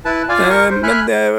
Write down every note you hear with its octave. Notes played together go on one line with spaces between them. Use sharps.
E4 B4 A5
F4 D5 F5 G#5
A#4 C#6
C5
E5 G#5 B5 F6 F#6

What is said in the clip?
Eh, men det,